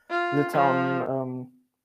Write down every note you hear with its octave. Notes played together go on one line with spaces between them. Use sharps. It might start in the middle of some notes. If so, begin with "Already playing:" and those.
F4
F3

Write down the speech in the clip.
Litauen ähm,